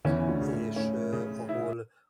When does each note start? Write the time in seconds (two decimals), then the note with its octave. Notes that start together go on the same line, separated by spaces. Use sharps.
0.04 E2 E3 C#4
0.28 D2 D3
0.41 C#3
0.53 A2
0.76 A2 C#4
1.12 C#3
1.49 E4